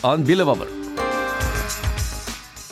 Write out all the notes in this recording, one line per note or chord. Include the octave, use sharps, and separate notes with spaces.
D4 G4
A#3 C4 G#4 C5 D5 C6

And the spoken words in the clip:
Unbelievable.